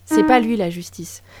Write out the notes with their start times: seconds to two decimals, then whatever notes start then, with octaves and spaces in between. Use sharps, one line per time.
0.11 D#4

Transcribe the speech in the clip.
C'est pas lui la justice.